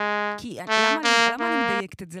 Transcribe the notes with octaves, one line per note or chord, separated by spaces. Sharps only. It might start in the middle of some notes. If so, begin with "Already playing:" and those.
Already playing: G#3
A3
A#3
A#3